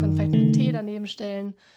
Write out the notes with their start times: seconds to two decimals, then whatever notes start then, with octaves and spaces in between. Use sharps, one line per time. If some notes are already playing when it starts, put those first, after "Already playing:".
Already playing: F#2 D#3
0.33 C#3 E3 A3